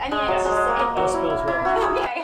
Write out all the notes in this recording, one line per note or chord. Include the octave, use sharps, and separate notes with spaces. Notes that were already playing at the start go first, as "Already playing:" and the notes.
G#3
F#3
G#3
G#3
A#3
A#3
F#3
E4
E4
E4
F#4
G#4